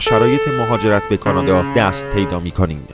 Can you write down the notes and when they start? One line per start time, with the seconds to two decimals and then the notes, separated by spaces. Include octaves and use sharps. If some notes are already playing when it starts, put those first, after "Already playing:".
0.06 A4
1.26 C#3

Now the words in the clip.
شرایط مهاجرت به کانادا دست پیدا می‌کنین.